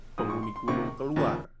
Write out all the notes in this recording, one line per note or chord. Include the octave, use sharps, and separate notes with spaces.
G#2 F3 G#3 D#6
C#6
C6
C6
C#2 C3 D#3 A#3 C#6
D#2 C#3 F3